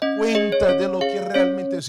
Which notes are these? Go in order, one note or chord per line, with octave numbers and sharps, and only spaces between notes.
C#4 D#5
G#4 D#5
C#5
C#4 C#5
G#4 F5
C#4 C#5